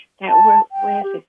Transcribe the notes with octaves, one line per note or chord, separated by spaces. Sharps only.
A5
G5
G4